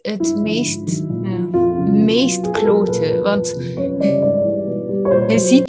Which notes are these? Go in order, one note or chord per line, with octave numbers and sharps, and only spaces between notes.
G2 E4
D3 F3
G#2
D#3 F#3
A#2
F3
F2 F4
C#3 F#3
B2
F#3
B2 G#4
A4
F#3 A#4
A#2 B4
F3 B4
E2
C3 F3
F#2 C#5
C#3 E3 G3 D5
G#2 D5
E3 G3
B2
G3
C#5
A#2 C5
F#3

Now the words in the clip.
het meest, ja. meest kloten. Want je ziet